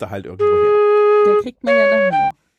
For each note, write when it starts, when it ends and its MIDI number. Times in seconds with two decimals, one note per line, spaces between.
0.39 1.39 68
1.67 2.12 73
2.12 2.28 79